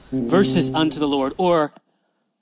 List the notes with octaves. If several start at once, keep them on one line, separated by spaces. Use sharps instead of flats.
C3
A#2
C3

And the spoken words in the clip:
versus unto the Lord, or